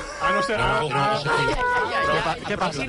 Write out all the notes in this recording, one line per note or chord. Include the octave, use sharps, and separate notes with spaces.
C#5
A#4
G#4
A#4
B4
C#5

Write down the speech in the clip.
Ah, no sé. No, no, no, no Què, passa?